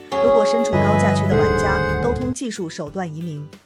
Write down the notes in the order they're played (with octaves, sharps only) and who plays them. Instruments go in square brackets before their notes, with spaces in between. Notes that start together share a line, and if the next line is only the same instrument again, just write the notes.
[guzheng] F#3 C#4 [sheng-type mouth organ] G#4
[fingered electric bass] G2 F3 [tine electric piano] D3 G#5 [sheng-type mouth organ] B4 D#5 E5
[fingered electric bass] D#1 D2 G#3 [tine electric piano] G#2 A4 [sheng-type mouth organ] G#4 C5 F#5